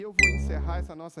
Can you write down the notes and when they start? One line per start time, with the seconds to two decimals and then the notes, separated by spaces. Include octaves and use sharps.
0.19 C#2 B6 D7